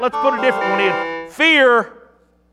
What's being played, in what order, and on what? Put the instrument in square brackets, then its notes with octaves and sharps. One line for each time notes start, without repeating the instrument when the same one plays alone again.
[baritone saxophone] A3 [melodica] D4
[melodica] G3 C5 F5
[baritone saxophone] E3